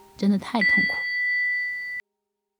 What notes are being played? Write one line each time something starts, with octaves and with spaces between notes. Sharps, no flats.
B6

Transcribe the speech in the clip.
真的太痛苦。